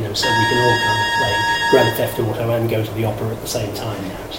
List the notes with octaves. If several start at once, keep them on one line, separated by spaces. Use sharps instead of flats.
A#5 G#6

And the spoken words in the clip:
know, so we can all kind of play Grand Theft Auto and go to the opera at the same time now.